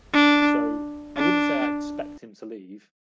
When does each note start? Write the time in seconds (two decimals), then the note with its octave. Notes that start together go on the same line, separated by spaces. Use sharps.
0.13 D4
1.17 D4